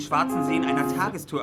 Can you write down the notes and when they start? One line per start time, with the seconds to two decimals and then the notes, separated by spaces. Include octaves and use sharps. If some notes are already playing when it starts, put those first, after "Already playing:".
0.11 C4
0.29 F4 G#4
0.48 C4
0.66 F4 G#4
0.84 C#3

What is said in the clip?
Schwarzen See in einer Tagestour